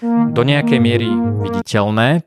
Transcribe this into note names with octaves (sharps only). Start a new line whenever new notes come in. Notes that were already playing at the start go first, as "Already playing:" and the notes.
A#3
D#3
D#3
D#3
A#3
G#2
F4
A#3
G#2
A#3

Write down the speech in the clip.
do nejakej miery viditeľné.